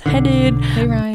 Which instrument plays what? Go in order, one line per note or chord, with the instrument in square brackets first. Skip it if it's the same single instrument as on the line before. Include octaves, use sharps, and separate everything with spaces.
[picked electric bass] B1 D3